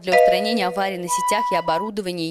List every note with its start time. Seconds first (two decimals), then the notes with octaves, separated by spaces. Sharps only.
0.12 B4 D#5 F5
1.09 B5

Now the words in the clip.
для устранения аварий на сетях и оборудовании